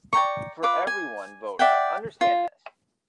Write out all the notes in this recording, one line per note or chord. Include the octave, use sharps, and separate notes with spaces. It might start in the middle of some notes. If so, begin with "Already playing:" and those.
D5 G5 A#5 C#6
F4 B4 D6
G#5
D5 E5 F#5 G5
F4